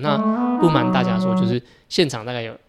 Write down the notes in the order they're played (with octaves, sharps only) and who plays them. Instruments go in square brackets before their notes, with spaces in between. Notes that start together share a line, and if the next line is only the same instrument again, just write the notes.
[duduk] G#3
A3
B3
D#4
F#3
F#3
F#3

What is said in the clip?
那不瞒大家说，就是现场大概有。